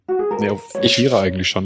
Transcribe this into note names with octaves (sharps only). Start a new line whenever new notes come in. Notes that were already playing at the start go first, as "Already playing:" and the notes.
F#4
G#4
A#4
A#4
C#5